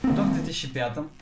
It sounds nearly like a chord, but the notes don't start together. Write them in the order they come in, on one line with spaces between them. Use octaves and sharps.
C4 A#3 D#3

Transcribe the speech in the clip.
Потом в 2005